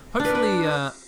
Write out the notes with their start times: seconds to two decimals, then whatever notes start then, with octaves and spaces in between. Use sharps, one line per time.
0.20 D4
0.25 B4
0.30 A#4
0.35 B4